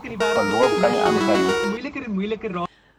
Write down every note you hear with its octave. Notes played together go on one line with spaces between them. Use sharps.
A#4
G#4
F#4
E4
F#4
A#4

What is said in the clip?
geloof kan nie aangaan nie. moeiliker en moeiliker raak.